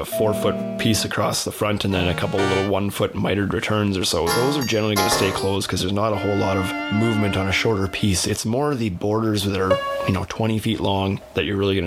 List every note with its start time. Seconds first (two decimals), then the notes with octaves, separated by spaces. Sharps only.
0.12 A#2 G3 E5
1.91 D#3 C#4 A#4 F5
2.37 B2 D4 F4 G4 A#4 D5 F#5
4.27 E3 A3 A4 A#4 C5
4.61 A#5
4.96 F4 C5 D#5 E5 G#5
5.11 D#3 F#3 C4 D4 A4
5.38 G4
6.13 D4 F5
9.71 C#5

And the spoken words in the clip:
a four foot piece across the front and then a couple little one foot mitered returns or so, those are generally going to stay closed because there's not a whole lot of movement on a shorter piece. It's more the borders that are, you know, 20 feet long that you're really going